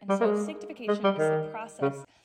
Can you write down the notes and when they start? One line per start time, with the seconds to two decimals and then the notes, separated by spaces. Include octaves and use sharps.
0.09 G3
0.20 A#3
0.25 G#3
0.88 G#3
1.04 G3
1.19 D#3
1.82 C#3